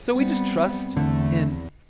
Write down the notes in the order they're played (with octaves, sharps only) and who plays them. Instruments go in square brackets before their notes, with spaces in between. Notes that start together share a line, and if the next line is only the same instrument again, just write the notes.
[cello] G3 B3 [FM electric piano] C4
[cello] E2 [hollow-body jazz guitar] D3 [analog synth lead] A3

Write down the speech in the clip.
So we just trust in